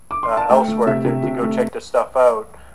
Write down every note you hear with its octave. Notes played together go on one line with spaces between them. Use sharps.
D6
C6
A5
A3 G5
A3
C3 E5
C3
C3
A3